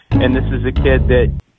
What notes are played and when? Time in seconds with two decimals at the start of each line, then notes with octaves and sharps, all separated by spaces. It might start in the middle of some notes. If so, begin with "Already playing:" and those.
0.11 D#1 G#2 C#4
0.33 G#1
0.76 F1 C#2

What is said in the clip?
And this is a kid that,